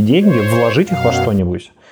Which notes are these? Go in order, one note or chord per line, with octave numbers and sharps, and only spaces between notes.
C5 C#5
F#2 B2 F#3 F5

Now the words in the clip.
деньги, вложить их во что-нибудь,